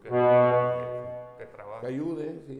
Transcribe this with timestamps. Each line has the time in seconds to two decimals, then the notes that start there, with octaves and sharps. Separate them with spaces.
0.09 B2